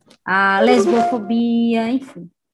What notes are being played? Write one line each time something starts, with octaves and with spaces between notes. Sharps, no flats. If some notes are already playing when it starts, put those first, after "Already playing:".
C#5
G#4
G4
F4
F5